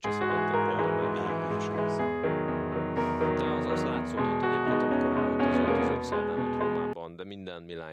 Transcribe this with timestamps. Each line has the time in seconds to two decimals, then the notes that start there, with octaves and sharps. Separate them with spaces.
0.04 G#2 G#4
0.21 F#4
0.30 E3 G#3
0.37 G#4
0.53 G#2 A#4
0.78 E3 G#3
1.02 G#2
1.26 E3 G#3
1.50 G#2
1.74 E3 G#3
1.99 E2 G#4
2.23 D#3 F#3
2.48 E2
2.72 D#3 F#3
2.96 E2 A#4
3.21 D#3 F#3
3.45 E2
3.69 D#3 F#3
3.94 E2
4.17 B2 G#3
4.42 E2 F#4
4.66 B2 G#3 D#4
4.91 E2 C#4
5.15 B2 G#3
5.39 E2 C#4
5.53 B3
5.64 B2 G#3 A#3
5.80 B3
5.88 B2
6.12 G#3
6.37 B2
6.61 G#3